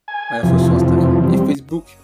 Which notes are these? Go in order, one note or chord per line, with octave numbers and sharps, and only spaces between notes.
G#5
F2 C3 E3 F3
G3 C4